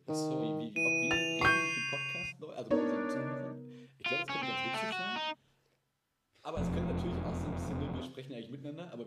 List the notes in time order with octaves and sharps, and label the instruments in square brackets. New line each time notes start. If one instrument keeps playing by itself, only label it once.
[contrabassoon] D#3
[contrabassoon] E3 [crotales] D#7
[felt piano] A6 [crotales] F7
[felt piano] C#6 G6 [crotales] C7 D#7
[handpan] B3 A#4 [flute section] D4 [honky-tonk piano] D#4 C#5
[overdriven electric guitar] F4
C#4
C4
A3
F#4
D#4
[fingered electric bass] E1 F2 F3